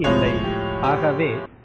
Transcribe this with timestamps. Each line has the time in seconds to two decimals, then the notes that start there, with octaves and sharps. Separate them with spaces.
0.04 A2 F3 G#3 C#5
0.44 G4
0.84 G4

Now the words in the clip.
இல்லை. ஆகவே